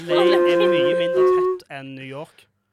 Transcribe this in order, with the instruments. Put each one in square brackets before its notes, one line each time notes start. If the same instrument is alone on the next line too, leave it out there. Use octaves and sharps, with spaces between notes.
[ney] F4 [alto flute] C5
[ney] F#4